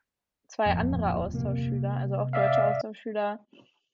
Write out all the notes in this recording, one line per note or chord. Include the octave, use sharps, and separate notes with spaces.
D1 F2 A#2
C3 A#3
D5 E5 F5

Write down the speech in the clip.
zwei andere Austauschschüler, also auch deutsche Austauschschüler,